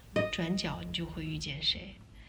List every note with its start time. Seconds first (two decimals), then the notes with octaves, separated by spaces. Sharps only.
0.16 D#5